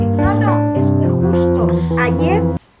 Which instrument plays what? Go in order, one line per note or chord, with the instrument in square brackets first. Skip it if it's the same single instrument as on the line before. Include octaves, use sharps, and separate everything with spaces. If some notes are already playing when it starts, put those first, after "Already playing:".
Already playing: [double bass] G2 [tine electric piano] A#3
[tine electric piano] D4
[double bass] A2
[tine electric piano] D4
[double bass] G2 [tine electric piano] C3
[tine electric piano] F3
[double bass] F2
[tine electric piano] F3
[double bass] E2 [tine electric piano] E3
[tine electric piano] E3
[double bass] F2
[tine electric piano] E3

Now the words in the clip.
No, no, es que justo ayer,